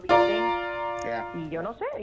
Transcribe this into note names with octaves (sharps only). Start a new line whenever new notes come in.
F4 D5 A#5